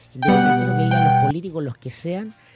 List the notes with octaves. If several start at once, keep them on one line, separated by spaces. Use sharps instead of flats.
G5
B2 G3 B3 F#5
G5